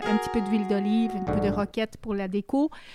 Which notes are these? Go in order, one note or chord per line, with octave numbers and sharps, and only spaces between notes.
F#4 G#4 A#4
A#1 G#2 D3 F#4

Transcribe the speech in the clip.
un petit peu d'huile d'olive, un peu de roquette pour la déco,